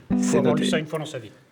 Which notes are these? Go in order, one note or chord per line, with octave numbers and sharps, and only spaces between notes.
G3 B3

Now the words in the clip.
C'est avoir lu ça une fois dans sa vie.